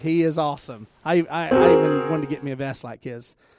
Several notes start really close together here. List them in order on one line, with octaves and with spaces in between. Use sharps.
C4 F#4 G#4 A#4